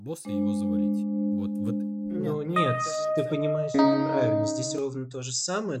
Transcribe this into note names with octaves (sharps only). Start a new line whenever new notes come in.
G#3 D4 C5
D#5
C#3 D#4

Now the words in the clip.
босса и его завалить. Вот, вот. Ну нет, нет ты понимаешь неправильно. Здесь ровно то же самое.